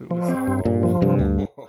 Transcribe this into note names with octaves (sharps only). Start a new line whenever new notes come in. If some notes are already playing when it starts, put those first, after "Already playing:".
F3
C4
G2
G2 A#2
F3
G2 C3
D2